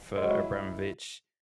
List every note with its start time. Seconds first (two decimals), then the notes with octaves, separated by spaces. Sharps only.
0.16 G#3
0.23 F#3
0.29 E4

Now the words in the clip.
for Abramovich.